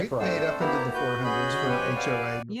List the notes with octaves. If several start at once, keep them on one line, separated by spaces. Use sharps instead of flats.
A3 C4 D4 A4 C5 E6
A#3 B3 E4 G4 A#5
F#4 B4 G6
C#4 F#4 G#4 D#5 B5 G6
C4 G4 B4 C#5 G#5
D5 F5 F#5 G#5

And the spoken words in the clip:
We for paid up into the 400s Yeah, for for- HOA. Before.